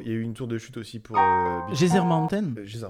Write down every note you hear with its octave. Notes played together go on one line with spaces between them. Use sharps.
G5 A#5 C#6 D#6
C5
A#3 F#5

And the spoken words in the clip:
Il y a eu une tour de chute aussi pour euh, Geyser Mountain, euh, Geyser